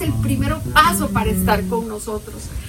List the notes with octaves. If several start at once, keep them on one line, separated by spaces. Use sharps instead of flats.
A2
B2
G3
G3
F#3